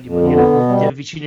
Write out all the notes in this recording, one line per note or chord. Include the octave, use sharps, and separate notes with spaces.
F2
D3
B3
B2
G3